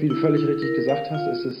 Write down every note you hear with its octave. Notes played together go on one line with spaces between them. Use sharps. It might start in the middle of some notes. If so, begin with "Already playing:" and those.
E4
E4
A#4
F5
F4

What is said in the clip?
Wie du völlig richtig gesagt hast, ist es